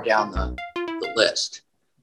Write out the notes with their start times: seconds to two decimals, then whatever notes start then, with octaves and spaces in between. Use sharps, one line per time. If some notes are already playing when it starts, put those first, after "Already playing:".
0.18 F4
0.36 B1
0.58 F5
0.76 F4
0.88 E4
1.04 F5